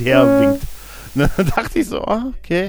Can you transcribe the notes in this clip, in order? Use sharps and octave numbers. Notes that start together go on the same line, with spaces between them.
C#4